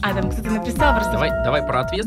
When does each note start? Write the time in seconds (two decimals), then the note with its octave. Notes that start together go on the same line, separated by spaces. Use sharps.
0.06 B2
0.45 F3
0.79 B1 A#4 E5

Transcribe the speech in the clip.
Адам, кто-то написал просто... Давай, давай про ответственность.